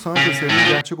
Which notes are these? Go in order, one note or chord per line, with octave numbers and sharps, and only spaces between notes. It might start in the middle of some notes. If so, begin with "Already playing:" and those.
C#3
A2
A#2
F3